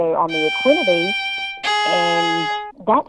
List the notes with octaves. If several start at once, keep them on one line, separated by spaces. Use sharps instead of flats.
G5
G#4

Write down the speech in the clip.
her on the equinety, and that